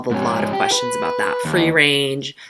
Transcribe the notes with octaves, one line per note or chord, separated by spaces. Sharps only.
G#2 C#4
G4
B4
D#2